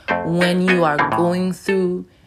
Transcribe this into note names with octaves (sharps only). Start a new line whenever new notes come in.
F2 A3 C4 C5
D#4 E4 A#4
B3 C#4 F4 F#4 D#5 G#5
B2 D3 E3 A#3 C4 C#4
A2 E3
A4